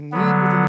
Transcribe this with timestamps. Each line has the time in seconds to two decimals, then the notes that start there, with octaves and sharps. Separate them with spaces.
0.12 D3 F#3 B3